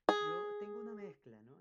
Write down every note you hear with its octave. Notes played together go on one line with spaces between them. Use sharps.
G#4